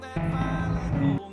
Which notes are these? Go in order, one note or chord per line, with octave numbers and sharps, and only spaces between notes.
G1 E3
G#1 C3 E3
A1 E2
A#1
A#2 D3 F#3 C#4